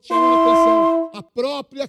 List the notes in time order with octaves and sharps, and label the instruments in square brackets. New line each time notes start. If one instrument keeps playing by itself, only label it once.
[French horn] E4 [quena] C6